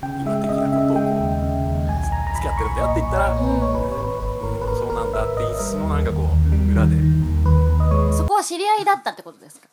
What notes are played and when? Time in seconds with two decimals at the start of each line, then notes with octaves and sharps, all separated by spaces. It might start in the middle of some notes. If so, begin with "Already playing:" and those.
0.03 C#3 G5
0.26 G#3 E5
0.44 E5
0.49 C#3 D#5
0.73 C#3 E5
0.95 G#3 G5
1.20 D#2
1.43 C#3
1.65 D#2
1.88 B1 G#5
2.03 G#5
2.12 B1 A#5
2.27 A#5
2.35 B1 B5
2.53 B5
2.58 B1 C#6
2.81 A#2 D#5
3.04 B1
3.12 C#5
3.27 A#2
3.33 C#5
3.43 B4
3.51 A#3
3.62 C#5
3.75 G#1 B4
3.92 C#5
3.97 G#1 B4
4.20 G#1 B4
4.43 G#1 A#4
4.61 B4
4.66 G#1 A#4
4.89 G#1 A#4
5.13 G#1 E5
5.37 G#1 D#5
5.59 G3 A#4
5.83 D#2
6.06 D#2
6.29 D#2
6.52 G3
6.75 D#3
6.99 D#3
7.22 D#2
7.45 D#2 B4
7.69 D#2
7.80 D#5
7.91 G#3 C#5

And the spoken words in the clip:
今的なことをこはいはう付き合ってるんだよって言ったらい、うんうーんそうなんだって言いつつもなんかこう、うん。裏でそこは知り合いだったってことですか？